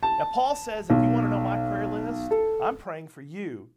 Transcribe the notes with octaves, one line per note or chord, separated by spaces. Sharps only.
A5
B1
A4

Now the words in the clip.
Now, Paul says if you want to know my prayer list, I'm praying for you,